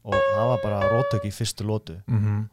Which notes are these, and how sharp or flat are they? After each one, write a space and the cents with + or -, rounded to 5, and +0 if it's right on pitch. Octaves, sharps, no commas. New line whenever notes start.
C#5 -30
C#5 +35